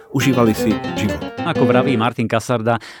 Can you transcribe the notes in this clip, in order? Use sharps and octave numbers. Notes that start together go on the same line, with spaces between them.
F3 C4
C#4
D2
C4
D2 B3
C3 C4
C4
F3
C#4
D2 D4
A#3 C#4
A#2 C4
A#2 B3
G3
A#3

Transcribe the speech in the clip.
užívali si život. Ako vraví Martin Kasarda,